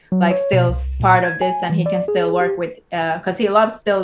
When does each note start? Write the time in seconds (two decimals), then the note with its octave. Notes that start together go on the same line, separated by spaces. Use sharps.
0.12 F#3
0.31 C#5
0.53 B2
0.69 C2
1.00 A#2
1.25 G#6
1.41 G#5
1.70 E3
1.86 D5
2.08 G#4
2.40 G4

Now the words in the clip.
like still part of this and he can still work with because he loves still